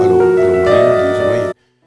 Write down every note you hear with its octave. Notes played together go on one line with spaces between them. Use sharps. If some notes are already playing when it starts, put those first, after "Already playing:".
Already playing: A#2 F3 F#4
A#4
E5
E5
D5
D#5
D5